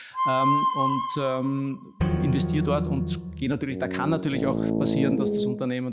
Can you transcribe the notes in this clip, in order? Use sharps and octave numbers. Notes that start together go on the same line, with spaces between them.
C6
E2 D#3 F3 F#3
F#2
A1
G#3